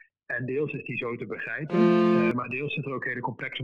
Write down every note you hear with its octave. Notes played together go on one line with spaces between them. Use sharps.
F3 A3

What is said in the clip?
En deels is die zo te begrijpen, uh, maar deels zitten er ook hele complexe